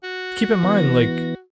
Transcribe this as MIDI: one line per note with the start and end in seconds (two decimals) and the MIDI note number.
0.03 1.41 66
0.63 1.35 52
0.63 1.35 59
0.63 1.35 94